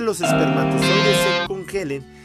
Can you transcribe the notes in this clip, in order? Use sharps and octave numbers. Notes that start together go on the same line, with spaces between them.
D#3 G3 A#3 C4 E5 F5
F4 C5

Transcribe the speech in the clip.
los espermatozoides se congelen